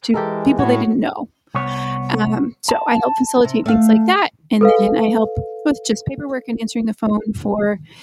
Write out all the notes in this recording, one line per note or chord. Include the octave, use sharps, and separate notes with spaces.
E3 G#3 G4 A4 A#4
A2 F#4 C#5
C2 B3 C#5
A5
C3
A3 F5
A4 B4 F5